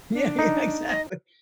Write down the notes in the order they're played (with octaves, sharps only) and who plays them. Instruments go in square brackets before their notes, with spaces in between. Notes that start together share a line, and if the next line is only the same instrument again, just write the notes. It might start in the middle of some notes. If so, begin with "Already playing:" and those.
[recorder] D4
[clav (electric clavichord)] D#4
[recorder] D#5